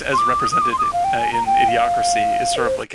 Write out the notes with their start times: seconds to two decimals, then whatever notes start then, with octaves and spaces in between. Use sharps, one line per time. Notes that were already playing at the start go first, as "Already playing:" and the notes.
0.13 C6
0.18 D6
0.40 D#6
0.51 D#6
0.61 D6
0.72 C6
0.78 D#6
0.83 D6
0.93 F5
1.04 G5
1.18 G#5
1.33 A#5
1.46 G5
1.68 F5
2.56 A#4
2.66 C5